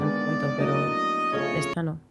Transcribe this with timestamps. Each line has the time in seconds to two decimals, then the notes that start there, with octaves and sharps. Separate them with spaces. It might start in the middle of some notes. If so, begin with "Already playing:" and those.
Already playing: G#2 D#3 G#3 B3 D4 D5
0.58 A2 F#3 A#3 D4 D#5
1.33 C#3 F3 A3 C#5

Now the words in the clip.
de momento, pero esta no.